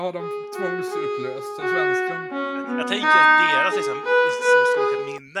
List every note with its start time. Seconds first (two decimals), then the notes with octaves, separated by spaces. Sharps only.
0.19 G#4
0.54 F#4
0.89 G#4
1.60 F#4
2.31 C#4
2.66 B3
3.00 D#4
3.71 G#4
4.05 B4
4.41 B4
4.76 G#4